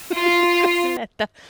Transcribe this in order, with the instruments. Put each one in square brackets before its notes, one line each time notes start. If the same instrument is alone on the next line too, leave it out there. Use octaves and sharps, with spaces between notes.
[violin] F4